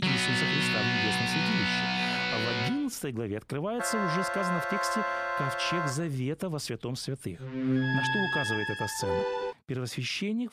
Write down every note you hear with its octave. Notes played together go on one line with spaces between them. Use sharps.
F#3 B3
F4 C5 C#5 E5 A5
C3
A5 G#6
G4 B4